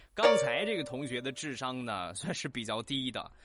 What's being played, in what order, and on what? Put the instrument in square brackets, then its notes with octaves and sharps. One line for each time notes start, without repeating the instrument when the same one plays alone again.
[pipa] A#4 C#5 D5